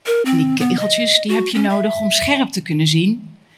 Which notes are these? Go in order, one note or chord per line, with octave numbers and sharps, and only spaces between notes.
A#4
C4
B3
D#5
F#4
C#4
E5